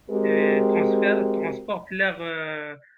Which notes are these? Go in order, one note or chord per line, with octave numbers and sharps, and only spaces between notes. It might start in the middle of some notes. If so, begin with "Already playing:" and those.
G#3 C4 F#4 G4 A#4